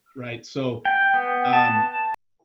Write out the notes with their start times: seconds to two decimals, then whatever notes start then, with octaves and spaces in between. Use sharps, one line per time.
0.85 G5
1.14 B3
1.53 A5